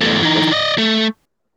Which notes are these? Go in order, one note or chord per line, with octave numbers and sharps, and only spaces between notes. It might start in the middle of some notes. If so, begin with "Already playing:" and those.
E2 A3
E3 D#4
D5 D#5
A3